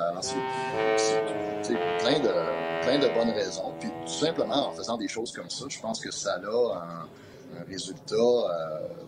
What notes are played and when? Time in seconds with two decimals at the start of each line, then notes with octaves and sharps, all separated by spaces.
0.24 C3
0.73 A2
1.21 G#2
1.70 F2
2.18 E2
3.65 E2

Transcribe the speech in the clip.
Alors, c'est plein de, plein de bonnes raisons. Puis tout simplement, en faisant des choses comme ça, je pense que ça a un, résultat euh,